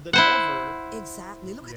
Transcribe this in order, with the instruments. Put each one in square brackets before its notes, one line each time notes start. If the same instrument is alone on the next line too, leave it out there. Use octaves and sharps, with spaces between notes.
[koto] E4 C5 F#5